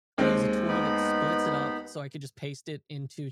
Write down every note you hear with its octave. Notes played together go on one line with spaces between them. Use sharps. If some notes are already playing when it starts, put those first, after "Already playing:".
D#2 G#3 C4
B3 D#4 B5